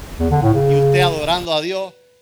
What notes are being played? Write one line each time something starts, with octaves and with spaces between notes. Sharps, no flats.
E2
D3
A2
C#3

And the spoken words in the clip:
y usted adorando a Dios,